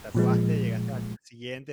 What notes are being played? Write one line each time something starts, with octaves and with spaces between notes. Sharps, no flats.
A#2 F3 G#3